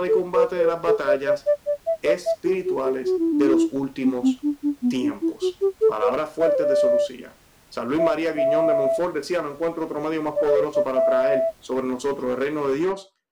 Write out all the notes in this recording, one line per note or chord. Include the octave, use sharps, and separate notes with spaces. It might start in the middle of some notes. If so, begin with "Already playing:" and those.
A4
B4
C5
B4
A4
D5
D5
D5
D5
E5
D5
E5
F#4
F#4
G4
F#4
E4
D4
E4
C4
C4
D4
D4
B3
D4
E4
F#4
G4
A4
B4
E5
D5
C5
D5
E5
E5
D5
D5
C5
D5
E5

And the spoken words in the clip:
de combate de las batallas espirituales de los últimos tiempos. Palabras fuertes de Solucía. San Luis María Guiñón de Montfort decía, no encuentro otro medio más poderoso para traer sobre nosotros el reino de Dios,